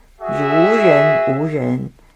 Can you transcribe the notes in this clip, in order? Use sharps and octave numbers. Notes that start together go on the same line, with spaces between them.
F#4 G#4 E5